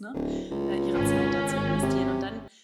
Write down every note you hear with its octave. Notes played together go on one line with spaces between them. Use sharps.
D1
C#2
G#1 C#4
C3